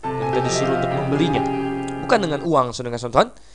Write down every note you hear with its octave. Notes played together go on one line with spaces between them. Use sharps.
C3 A4 A5
G#5
G4 G5
F3 D#5
E5
F4 F5
C#3 G4 G5
G#4 G#5
G#5
C#3 G4 G5